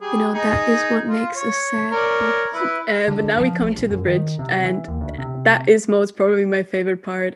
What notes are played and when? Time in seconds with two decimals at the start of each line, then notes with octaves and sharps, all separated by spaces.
0.01 G3 G#4
0.34 D#4 G#4
1.09 F4
1.36 C#5
1.92 A#4 C#5 D5
2.53 E4 B4
3.08 D3
3.40 F3
3.61 A#1
3.78 A#1
3.90 F#2
4.06 D#3
4.39 C3
4.64 E3
4.88 D#2
5.01 D2
5.18 C3